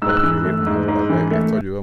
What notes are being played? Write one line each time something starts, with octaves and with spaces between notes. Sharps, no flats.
G#2 E6
F#6
E6
E3
A3
G#2
G#2
E3
A3